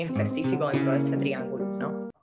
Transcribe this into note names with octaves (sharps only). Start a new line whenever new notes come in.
C4
G#2
C4
C3
D3
C#3 E4
A#3
G3
A#3
G3
A#3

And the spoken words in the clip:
específico dentro de ese triángulo, ¿no?